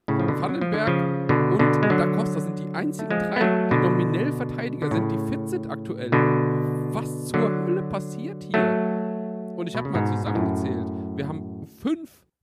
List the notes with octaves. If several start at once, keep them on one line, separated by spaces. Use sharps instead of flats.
A2 C#3
F3
B2 D3
F#3
F3
D3
C#3 F3
B2 D3
B2 D3
G#3
D3 F#3
A3
F3 G#3
B3
F#3 A3
B2 D3
D3
A2 C#3
B2 D3
D3 F#3
F#3 A3
B2
C#3
G#2 B2
G#2
F#2 A2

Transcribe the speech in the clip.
Vandenberg und Da Costa sind die einzigen drei, die nominell Verteidiger sind, die fit sind aktuell. Was zur Hölle passiert hier? Und ich habe mal zusammengezählt, wir haben fünf,